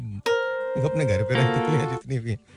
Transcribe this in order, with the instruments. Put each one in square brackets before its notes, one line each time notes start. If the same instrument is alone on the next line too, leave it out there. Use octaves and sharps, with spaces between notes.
[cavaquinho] A#4 [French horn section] C5
[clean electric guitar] A#3 [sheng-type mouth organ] F4 F#4 A4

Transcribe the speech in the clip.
अपने घर पे रहे तितलियाँ जितनी भी हैं।